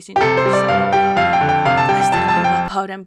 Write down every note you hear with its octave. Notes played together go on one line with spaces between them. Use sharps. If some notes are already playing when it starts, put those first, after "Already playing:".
G4
C3 A4
C5
G3
D5
G2 F5
G3 G5
F2 F5
G5
D3
G5
C3 F5
A5
G3 G5
G5
F2 A5
A5
F3
G5